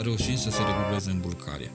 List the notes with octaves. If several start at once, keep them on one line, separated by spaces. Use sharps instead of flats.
C#2
G#2 D5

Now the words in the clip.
reușind să se regrupeze în Bulgaria.